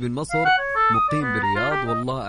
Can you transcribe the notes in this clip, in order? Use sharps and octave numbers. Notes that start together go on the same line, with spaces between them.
F5
F#5
C#5
A4
D#6
D5
B3
A#5
F4
G4
D#5